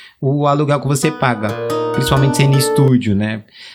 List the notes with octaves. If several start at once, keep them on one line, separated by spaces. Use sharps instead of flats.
B3
A#2
D#4
F#5
D4
A4